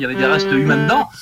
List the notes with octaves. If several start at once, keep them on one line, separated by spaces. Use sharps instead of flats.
G3
A3